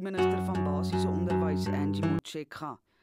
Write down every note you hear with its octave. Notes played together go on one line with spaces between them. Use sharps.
F#2 F#4
F#2
F#2
F#2
G2
E3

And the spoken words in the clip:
minister van basiese onderwys Angie Motshekga.